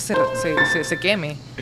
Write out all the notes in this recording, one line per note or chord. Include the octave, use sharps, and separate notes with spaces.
C5
A6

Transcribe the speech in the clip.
se, se, se- se queme.